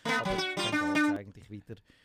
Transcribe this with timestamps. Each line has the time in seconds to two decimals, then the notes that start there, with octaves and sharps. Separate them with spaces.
0.05 A3 B3
0.25 F#3
0.38 F#4
0.57 G3 F4
0.72 D4
0.95 D4